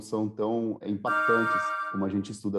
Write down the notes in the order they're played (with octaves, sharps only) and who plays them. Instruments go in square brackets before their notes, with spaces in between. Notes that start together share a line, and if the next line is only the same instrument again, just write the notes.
[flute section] D#4 D6 F6 G6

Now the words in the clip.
são tão impactantes como a gente estuda